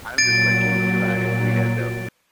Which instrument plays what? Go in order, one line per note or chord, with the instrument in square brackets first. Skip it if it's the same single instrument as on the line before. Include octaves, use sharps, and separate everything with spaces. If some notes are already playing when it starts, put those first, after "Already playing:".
[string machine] A#2 F#3 [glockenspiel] A6 D7